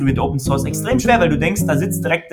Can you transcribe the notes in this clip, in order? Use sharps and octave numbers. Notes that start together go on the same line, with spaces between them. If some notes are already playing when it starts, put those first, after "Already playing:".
G1 E2
C#2 A2 E3 C4
G#2 D#3
E1 F#2 B2
D#1 D2 G#3 A#3
G2 E3 F#3 C#4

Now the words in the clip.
mit Open Source extrem schwer, weil du denkst, da sitzt direkt